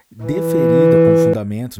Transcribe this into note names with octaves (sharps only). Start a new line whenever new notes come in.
E3